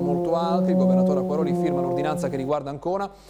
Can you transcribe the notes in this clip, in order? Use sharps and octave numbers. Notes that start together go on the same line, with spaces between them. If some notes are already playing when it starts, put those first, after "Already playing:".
Already playing: F3
F#3
F3